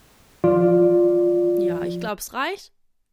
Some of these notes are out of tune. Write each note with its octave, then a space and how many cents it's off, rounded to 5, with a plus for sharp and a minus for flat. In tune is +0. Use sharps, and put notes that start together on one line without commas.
F3 +0 F4 +5 D5 +0